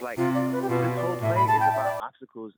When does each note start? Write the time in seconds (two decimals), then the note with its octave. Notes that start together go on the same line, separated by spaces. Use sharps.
0.17 C3 F4
0.35 D5
0.52 B4
0.62 G4
0.69 B2 F4
0.96 D5
1.21 A2 E5
1.35 B5
1.47 A5
1.60 G5
1.74 E5
1.84 D5